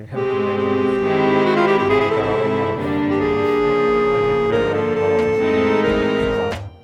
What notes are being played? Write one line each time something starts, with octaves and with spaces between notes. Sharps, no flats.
B2 G#3 C4 G4
G4
D#3 G#3 C4 E4
F#4
F4
G4
G4
C3 E3 G#3 C4 E4 G#4
G#4
A4
A4
D3 G3 A#3 D4
G4
G#4
C#3 F3 A#3
D3 F3 A#3 A#4
A4
A4
A2 E3 G#3 C4 D#4
A#4